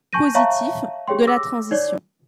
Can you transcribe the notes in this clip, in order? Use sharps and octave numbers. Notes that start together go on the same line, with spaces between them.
G#5 A5 C#6 G6 A#6 D#7
C#5 E5 F5 A5 A#5 C#6
G4 G#4 C#5 G5 C6
D6 E6 A#6
D#4 C#5 D5